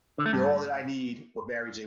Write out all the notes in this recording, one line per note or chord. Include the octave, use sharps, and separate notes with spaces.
D3
A3
G2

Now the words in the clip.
You're all that I need with Mary J.